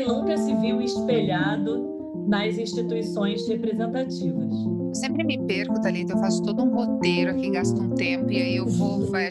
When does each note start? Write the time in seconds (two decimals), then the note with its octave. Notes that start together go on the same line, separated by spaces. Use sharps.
0.07 A3
0.21 G4
0.36 A3
0.51 A3
0.66 G4
0.81 G4
0.96 A3
1.10 D#3
1.25 D#3
1.40 D4
1.55 D4
1.69 G4
1.84 D#4
1.99 D#4
2.14 F3
2.28 F3
2.44 F3
2.58 F3
2.73 F3
2.88 D#4
3.03 F3
3.18 A#4
3.32 A#4
3.46 A#3
3.62 A3
3.77 F3
3.92 C4
4.06 F3
4.21 C4
4.35 A2
4.51 A2
4.66 F3
4.79 C4
4.95 A3
5.09 A2
5.24 C4
5.39 F3
5.54 C4
5.69 A3
5.83 F3
5.99 F3
6.13 A3
6.27 F3
6.42 A3
6.57 C4
6.73 A3
6.88 C4
7.01 F3
7.17 C4
7.32 C4
7.46 G3
7.62 A#2
7.76 A#2
7.91 C4
8.06 C4
8.21 A#2
8.34 C4
8.49 A#2
8.65 A#2
8.80 C4
8.94 G3
9.09 G3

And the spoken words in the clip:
nunca se viu espelhado nas instituições representativas. Eu sempre me perco, Thalita, eu faço todo um roteiro aqui, gasto um tempo, e aí eu vou, vai, a